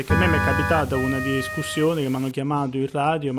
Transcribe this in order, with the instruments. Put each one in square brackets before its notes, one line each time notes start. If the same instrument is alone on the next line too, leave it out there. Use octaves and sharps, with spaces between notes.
[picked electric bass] E2 E3 B3 [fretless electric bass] G2 [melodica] B4 D5 G#5
[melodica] D#5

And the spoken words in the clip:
Perché a me mi è capitata una discussione che mi hanno chiamato in radio mi